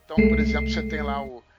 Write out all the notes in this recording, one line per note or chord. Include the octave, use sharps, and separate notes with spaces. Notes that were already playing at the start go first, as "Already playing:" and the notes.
C2 G#3 A3 C7